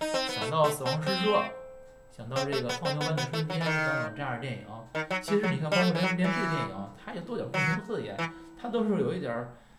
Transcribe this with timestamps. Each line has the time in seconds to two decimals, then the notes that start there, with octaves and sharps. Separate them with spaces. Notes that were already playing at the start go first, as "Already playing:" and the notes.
0.01 D#4
0.14 C4
0.29 B3
0.41 A3
0.64 A3
0.86 C4
1.06 C4
2.36 C4
2.52 A3
2.69 B3
2.85 C4
3.01 B3
3.17 B3
3.33 A3
3.50 F#3
3.61 E3
3.66 D#3
4.95 D#3
5.11 F#3
5.28 E3
5.43 F#3
5.72 G3
5.81 A3
5.95 E3
6.03 F#3
6.24 E3
7.54 F#3
8.19 E3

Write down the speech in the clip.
想到《死亡诗社》，想到这个《放牛班的春天》等等这样的电影。其实你看，包括连连这个电影，它也都有点共同的特点，它都是有一点儿